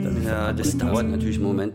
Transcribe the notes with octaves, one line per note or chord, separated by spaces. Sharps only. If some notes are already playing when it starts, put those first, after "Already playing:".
Already playing: C#3 G3
E2
E2
B2
B2 D4
C#4
E2 B3
A3
E2
B2
B2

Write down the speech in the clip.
dann nicht Ja, das dauert lassen? natürlich einen Moment,